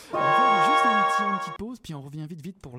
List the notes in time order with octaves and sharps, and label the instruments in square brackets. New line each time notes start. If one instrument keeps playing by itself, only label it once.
[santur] F4 D#5 G5 [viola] A#4 C#5 [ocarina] C#6